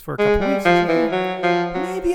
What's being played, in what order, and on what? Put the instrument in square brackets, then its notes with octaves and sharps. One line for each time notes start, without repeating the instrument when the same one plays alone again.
[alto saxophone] G#3
G3
F3
E3
F#3
F3
F#3